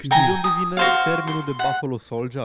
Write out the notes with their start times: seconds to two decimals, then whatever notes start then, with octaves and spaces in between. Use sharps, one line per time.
0.11 G5 G#5 A#5
0.44 D#6
0.77 F#4 C5 F5
1.27 C6
1.59 F#5